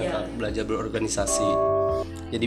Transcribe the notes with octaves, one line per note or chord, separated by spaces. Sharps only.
E4 G4 D5 E5 C#6